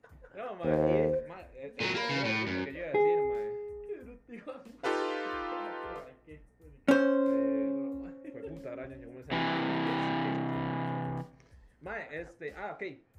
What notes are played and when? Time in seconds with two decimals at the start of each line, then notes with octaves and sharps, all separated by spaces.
0.64 D#2 C5
1.80 A#2 F#3
1.94 A#3
2.09 C#3
2.25 A2
2.47 F#2
2.95 G#4
4.83 D#4 F4 G4 A4 B4 F5
6.88 C#4 C5
9.31 C3 E3